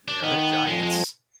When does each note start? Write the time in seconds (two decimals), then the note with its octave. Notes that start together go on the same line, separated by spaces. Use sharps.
0.08 D4
0.23 D#3 B3
0.39 B3
0.52 B3
0.67 F2 F3 G#3
0.83 G#3